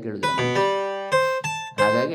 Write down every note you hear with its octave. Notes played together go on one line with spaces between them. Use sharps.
B4
B2
G3
C5
A5
C5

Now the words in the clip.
ಕೇಳುವುದಿಲ್ಲ ಮನಸ್ಸು. ಹಾಗಾಗಿ